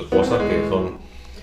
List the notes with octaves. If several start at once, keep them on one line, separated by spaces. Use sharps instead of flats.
A2 E3 B3
C4
B3
G#3
A2 E3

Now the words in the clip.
esposa, que son,